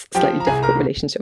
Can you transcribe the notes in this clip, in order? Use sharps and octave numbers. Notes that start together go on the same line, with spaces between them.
F3 G4 G5
A#5
C2 G#4 G#5
A#4 A#5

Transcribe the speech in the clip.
slightly difficult relationship